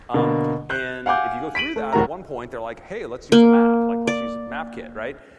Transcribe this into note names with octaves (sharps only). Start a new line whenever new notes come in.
B2 D3 A#3
F#6 G6
F5 F#5 G#5 D6 G6
B6 D7 D#7 F#7
A3
D1 A2 F#4 A#4 A#5
A#3
D5